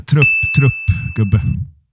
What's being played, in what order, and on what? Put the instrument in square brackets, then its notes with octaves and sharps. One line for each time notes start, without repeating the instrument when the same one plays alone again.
[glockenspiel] E7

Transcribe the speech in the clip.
Trupp, trupp, gubbe.